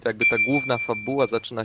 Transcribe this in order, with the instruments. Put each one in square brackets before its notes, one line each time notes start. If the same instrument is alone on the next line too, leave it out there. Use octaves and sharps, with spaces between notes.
[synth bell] D7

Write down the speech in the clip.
tak jakby ta główna fabuła zaczyna